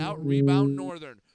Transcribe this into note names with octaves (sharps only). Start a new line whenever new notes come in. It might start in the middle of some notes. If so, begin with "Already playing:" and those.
Already playing: D#3
C#3